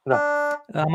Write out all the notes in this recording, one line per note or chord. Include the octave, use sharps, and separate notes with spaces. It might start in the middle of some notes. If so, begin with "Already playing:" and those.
D4